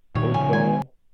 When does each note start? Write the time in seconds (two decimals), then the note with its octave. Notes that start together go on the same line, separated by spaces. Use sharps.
0.15 A#2 D#3 C#5
0.34 C#3 F3 G#5
0.52 D#3 G#3 G#5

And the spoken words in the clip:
autant